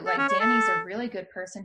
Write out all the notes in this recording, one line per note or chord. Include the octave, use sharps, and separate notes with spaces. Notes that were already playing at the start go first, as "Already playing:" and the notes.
A4
C#4
C#5
A4